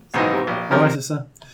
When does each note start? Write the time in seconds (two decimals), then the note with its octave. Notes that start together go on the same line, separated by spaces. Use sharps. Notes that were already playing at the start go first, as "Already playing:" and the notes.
0.14 B1 G#2 D#3 E3 C5 D#5
0.47 A#1 G4
0.71 C3 F3 C4 G4 A#4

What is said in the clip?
C'est pas. euh, Ouais, ouais, c'est ça.